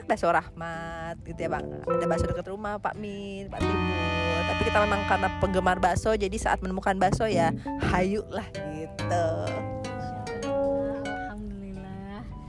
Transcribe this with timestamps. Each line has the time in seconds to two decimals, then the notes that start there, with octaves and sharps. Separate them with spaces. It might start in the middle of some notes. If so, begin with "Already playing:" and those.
1.39 D2
1.87 F3 B4 C5 E6
3.60 F2 D4 D#4 F#4 D#5
7.03 C#3
7.31 B2 G3 A3 C#4
7.66 C#4 A5
7.83 G#1 D#3 F#3 G#3 F4 G6
8.55 G3
8.99 G#2
9.47 C4
9.84 B3
10.27 A#4
10.42 C#4
11.05 F#5